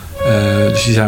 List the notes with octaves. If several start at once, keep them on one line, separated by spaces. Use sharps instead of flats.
C#5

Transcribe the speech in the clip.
Dus die zijn